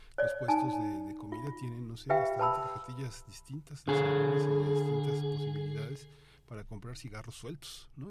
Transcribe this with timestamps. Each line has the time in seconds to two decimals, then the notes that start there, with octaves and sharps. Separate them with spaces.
0.18 C#5 D5
0.48 D#4 G#5 A5
1.32 F4
2.09 F4 G4 B4 E5 F5 G5
2.39 B4 A5 B5 E6
3.88 D3 G#4